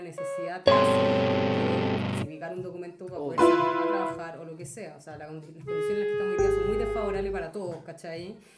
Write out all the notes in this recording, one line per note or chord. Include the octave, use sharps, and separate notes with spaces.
C#5
G2 B2 C4 G4 A4 C#5 C6
E4 F4 B4 C6
G#4
G#1 G4